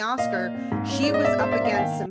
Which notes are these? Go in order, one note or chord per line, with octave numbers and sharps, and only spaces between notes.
A#2 D#5 F5
A#2
C4
G#2
C#4
G#3 D5
D#5
B2 D5 E5
D4 C5 D5
D5 E5
A#3 D#5 F5
G#5
D#3 F5 G5